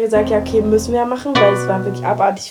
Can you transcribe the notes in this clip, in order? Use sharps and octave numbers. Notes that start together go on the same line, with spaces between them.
E1 C4
B2 F#4 B4 D5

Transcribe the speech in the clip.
gesagt, ja, okay, müssen wir ja machen, weil es war wirklich abartig